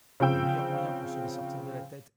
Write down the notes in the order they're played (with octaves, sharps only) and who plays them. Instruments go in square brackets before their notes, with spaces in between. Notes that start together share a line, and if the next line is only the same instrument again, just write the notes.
[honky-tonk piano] C#3 F3 C4 G5 E6